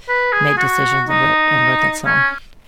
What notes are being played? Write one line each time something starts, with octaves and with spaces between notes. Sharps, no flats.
B4
G#4
F#4
D#4
C#4